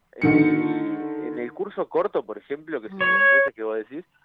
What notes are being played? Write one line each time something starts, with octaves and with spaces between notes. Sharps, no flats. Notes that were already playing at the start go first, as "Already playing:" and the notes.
D3 D#3 C#7
C#5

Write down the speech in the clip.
En el, en el curso corto, por ejemplo, que es de meses que vos decís,